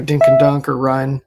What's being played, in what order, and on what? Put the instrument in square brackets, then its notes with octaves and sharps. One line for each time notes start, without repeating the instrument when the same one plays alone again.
[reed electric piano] E5